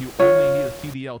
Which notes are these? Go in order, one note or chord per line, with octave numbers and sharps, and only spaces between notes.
F4 C#5